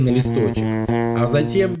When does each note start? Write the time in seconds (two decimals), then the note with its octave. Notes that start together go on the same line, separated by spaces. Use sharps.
0.09 B2
0.25 A#2
0.56 A2
0.88 A#2